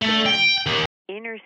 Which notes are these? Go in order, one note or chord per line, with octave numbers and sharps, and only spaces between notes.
A3
G5
D#2